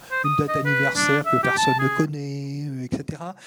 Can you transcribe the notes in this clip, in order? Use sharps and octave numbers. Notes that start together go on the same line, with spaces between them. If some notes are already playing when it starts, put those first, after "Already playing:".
C5
D#6
D#5
B4
D4
E5
G4
A5
G#4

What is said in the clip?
une date anniversaire que personne ne connaît, euh, etc.